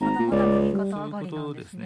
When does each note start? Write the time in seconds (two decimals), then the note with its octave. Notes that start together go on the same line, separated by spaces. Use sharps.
0.01 G#1 A#5
0.19 A#2
0.31 C#2 D5
0.72 G3